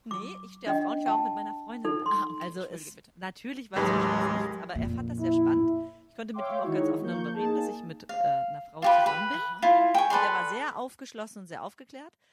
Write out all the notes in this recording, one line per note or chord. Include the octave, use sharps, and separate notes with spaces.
D6
D4 D#5 G5
G5 A5
D#4 A4
C6
A1 D#2 F#3 G#3 G4 B4
F2 A#2
E4
C#5 E5 F5 G5 C6 D6
D#3 G#3 D#4 E4 F#4 C#5
F3 A#3 C#6 G6
A#3 D#4 G#4 A5
F5
F4 G4 B4
B4 B5
E4 F4
G5 G#5 C#6
A4 B4 D5 C6